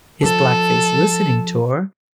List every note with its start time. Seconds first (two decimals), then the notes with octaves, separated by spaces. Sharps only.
0.23 F3 A4